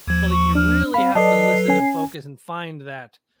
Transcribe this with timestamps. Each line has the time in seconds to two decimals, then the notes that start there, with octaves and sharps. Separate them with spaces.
0.07 D#2 F3 G#6
0.30 C#6
0.55 D4 F6
0.94 C4 F5 B5
1.15 F#3 A4 B4 D5 D#5 A5 C7
1.68 C#4 G#5